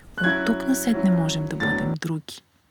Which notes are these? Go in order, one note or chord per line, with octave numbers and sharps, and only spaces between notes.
F#6
F#3 C#4 E4 G#6
F#3 C#4 E4
A2 F#3 B3 D4 A6